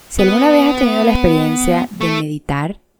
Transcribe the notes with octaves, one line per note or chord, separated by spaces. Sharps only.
B3
A3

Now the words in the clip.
Si alguna vez has tenido la experiencia de meditar,